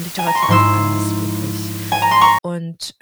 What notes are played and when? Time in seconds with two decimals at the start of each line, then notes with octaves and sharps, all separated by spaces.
0.19 G#5
0.27 A#5
0.35 C6
0.42 C#6
0.48 G#2 F3 G#3 E4 C6 E6
1.92 G#5
2.02 A#5
2.11 C6
2.21 A#5 C#6